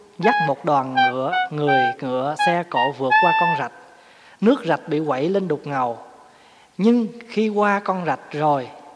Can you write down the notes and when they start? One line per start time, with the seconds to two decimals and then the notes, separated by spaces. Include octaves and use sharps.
0.24 G#5
0.96 G5
1.32 F#5
1.68 G5
2.39 G#5
2.75 A#5
3.11 A5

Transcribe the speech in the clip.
dắt một đoàn ngựa, người ngựa xe cộ vượt qua con rạch. Nước rạch bị quậy lên đục ngầu. Nhưng khi qua con rạch rồi